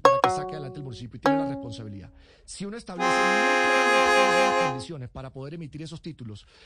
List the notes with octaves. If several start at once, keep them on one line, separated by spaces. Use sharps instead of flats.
C#5
F#3
C#4
C4 F4 G#4